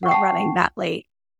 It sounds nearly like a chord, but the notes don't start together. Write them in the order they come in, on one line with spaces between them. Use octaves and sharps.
F#5 C#6 G5 C7 A5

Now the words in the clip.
we're running that late.